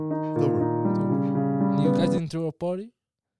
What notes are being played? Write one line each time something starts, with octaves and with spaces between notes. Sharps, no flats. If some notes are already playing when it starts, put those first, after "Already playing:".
Already playing: D#3
D#4
A#2
D#4
G3
C#3
C#3
G3
B3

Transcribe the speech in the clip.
October. October. And you guys didn't throw a party?